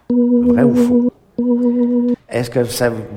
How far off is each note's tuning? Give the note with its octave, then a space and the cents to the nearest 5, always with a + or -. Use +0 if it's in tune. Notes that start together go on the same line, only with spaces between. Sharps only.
B3 -30
B3 -30